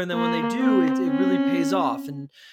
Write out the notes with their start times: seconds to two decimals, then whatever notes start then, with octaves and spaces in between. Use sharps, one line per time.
0.12 A#3
0.59 C4
1.06 C#4